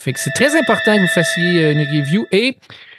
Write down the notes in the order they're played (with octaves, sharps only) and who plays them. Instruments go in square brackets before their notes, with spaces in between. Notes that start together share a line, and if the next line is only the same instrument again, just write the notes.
[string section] E5 A6 A#6